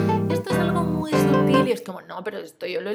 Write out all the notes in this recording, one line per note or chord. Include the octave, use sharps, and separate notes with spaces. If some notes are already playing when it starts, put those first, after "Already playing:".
Already playing: G#2 E3 G3 A#3
A4
B4
E2 B2 G3 B3 D#4 B4
F2 D3 G3 C5
C5
C5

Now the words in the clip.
Y esto es algo muy sutil y es como, no, pero esto yo lo he